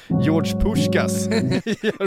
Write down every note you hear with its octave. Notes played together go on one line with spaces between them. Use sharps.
G#2 F#3 C#4 F#4
G#2 F#3 C#4 F#4
C3 D#3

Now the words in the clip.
George Puskas, I